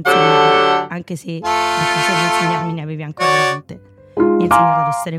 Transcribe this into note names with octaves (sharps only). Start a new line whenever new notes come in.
D3 F#3 G4 A4 F#5
A3 F4 A4
F#4 C#5 D5
G#3 D#4 F4
F5 G#5 A#5 C6 D6 F6